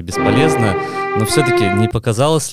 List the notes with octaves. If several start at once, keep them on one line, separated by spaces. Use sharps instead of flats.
F2 C3 D#3 G4
G4
F4